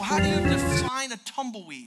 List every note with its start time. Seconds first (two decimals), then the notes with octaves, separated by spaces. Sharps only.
0.10 G3
0.18 F2 F3
0.27 A#2
0.44 E2 E3 C#4
0.62 F4
0.71 D3